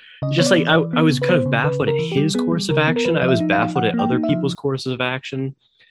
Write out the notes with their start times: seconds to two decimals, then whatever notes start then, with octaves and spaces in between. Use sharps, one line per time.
0.22 C#3 D#5
0.39 B3 C#5
0.46 D5
0.58 E3
0.70 D5
0.75 E3
0.93 B3
1.11 C#3
1.22 B4
1.29 B3 C5
1.46 C#3
1.64 C#3 B4
1.82 C#3
1.87 A#4
1.99 E3
2.12 G4
2.17 G3
2.35 B3 G#4
2.52 G3
2.70 C#3 A#4
2.87 B3
2.96 A#4
3.05 F3 B4
3.22 F3 D#5
3.28 E5
3.40 D#4
3.53 F5
3.58 F3
3.76 F3 F#5
3.94 A#3
3.99 G5
4.12 D#4
4.23 E5
4.29 F3